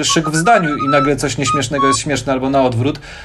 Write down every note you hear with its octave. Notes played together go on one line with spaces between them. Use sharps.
C#6
D#6
F#6
D#6
E6
F#6
E6
D#6
E6
D#6
C#6